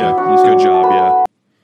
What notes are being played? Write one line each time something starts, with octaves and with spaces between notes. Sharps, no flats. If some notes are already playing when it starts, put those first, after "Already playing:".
Already playing: F#3 B3 E4 B4 D5 E5
D4 F#4 F#5
D4
A5
A3 B4 B5